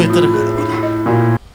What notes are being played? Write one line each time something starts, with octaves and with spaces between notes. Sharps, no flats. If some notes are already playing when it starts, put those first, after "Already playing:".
Already playing: A2 C4
F4
G#4
D4
D#5
A#2 F#4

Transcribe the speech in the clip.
එතර කරවනවා.